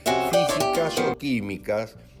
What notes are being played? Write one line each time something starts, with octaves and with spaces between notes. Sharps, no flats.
F2 C3 C#4 F#4 C5 E5
D5 F#5 G5
D4 E4 C5 C#5
G4
A3 F4
D#3 F3 B3 C5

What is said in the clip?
físicas o químicas